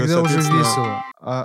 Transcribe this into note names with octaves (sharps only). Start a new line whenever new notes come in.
G4 E6
E6
G4
D6
G4 C6
C4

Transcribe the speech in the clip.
тогда уже весело. А,